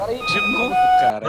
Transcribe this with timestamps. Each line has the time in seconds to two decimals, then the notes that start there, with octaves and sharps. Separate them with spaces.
0.23 D#6
0.72 F#5